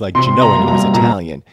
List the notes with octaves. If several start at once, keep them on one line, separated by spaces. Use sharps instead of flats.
C3 C6
A#5
G3 A#3
A#5
A#2 A#5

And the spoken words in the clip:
like Genoan, he was Italian,